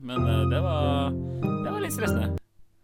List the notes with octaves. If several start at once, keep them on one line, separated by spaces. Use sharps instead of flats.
F2 C3 F3 D#6
F2 C3 F3
G#2 D#3 G3 D#6
G6
F2 D#3 G3 F6